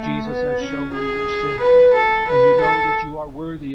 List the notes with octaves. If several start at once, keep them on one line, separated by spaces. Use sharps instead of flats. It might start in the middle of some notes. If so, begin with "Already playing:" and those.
Already playing: A3
B3
C#4
G#4
B4
A4
B4
A4